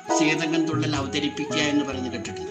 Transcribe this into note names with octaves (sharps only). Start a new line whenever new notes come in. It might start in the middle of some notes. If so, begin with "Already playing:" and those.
E4 F4 A#4 D#5 F#5 B5
B2
B2 D#5 E6 A6 D7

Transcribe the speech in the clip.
ശീതകം തുള്ളൽ അവതരിപ്പിക്കുക എന്ന് പറഞ്ഞ് കേട്ടിട്ടുണ്ട്.